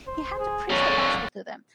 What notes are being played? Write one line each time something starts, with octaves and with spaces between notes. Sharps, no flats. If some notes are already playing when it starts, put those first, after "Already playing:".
C5
G#4
F2 D3 C#5